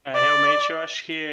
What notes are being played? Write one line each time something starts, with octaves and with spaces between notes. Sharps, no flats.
D5